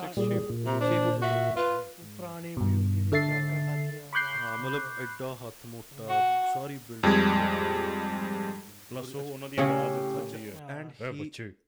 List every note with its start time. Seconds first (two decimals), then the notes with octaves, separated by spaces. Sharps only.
0.17 A#2 G3 G#4
0.50 A#2
0.66 C3 A#5
0.80 D4 C5
1.22 F#4 E5
1.57 F4 B4
2.57 G2 B2
3.12 D3 A4 E5 A6 C7
4.13 B5 C#6 D6 F#6 G6 C7
6.08 F#4
7.03 F2 G3 G#3 G#6
9.58 A2 C#3 C#4 G4